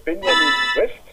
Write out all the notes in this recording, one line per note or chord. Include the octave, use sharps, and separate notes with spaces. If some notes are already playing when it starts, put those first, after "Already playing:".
B5 E6 A6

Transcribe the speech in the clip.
Benjamin West,